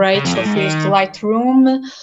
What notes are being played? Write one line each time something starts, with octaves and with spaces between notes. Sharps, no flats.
C#3
F2
A2
G#2
D#3